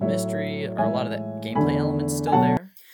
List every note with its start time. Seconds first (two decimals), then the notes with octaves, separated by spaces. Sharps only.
0.01 A2 F#3 A3 C#5 E5
0.78 A2 E3 G#3 E5 G#5
1.55 E2 D3 A3 G#5 B5
2.27 G#5
2.32 B2 F#3 A3 F#5 A5